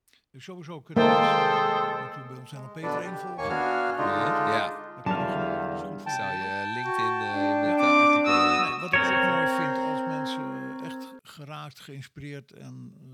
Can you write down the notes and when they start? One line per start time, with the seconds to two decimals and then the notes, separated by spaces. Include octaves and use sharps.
0.97 G#3 A#3 A4 C5 G5
2.55 G#3
2.83 B2 D3 D4 A4 B4 D5
3.05 G4
3.38 D#2 A#3 C#5 G#5 C#6
3.50 B3 D4 F#4 F5 G#5 F6
3.98 D3 G#3 D4 D#4 F4
5.06 E2 D3 F#3 G3 E4 F5 A5
6.06 G5 A5
6.83 F#4
7.29 D4
7.78 C4 D6
8.27 B3 F#4 D#6 E6
8.93 C4 A#4 C#5